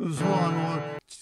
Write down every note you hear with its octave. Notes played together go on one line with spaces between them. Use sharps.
B2 D3 E3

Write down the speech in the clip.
そのあの